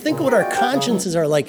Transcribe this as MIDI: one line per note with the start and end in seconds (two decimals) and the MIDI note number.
0.08 0.26 37
0.08 0.26 46
0.08 0.26 49
0.27 0.38 67
0.27 0.38 70
0.27 0.38 71
0.39 0.51 65
0.39 0.51 66
0.39 0.51 68
0.39 0.51 74
0.39 0.51 75
0.39 0.51 79
0.55 0.66 67
0.55 0.66 70
0.55 0.66 72
0.55 0.66 78
0.55 0.66 79
0.73 0.86 49
0.88 0.99 37
0.88 0.99 54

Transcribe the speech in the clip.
Think of what our consciences are like.